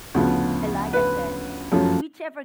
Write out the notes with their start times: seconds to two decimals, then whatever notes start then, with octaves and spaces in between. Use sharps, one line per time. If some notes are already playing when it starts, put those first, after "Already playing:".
0.14 D2 C#3 F3 B3
0.93 B4
1.72 F#2 F3 A3 C#4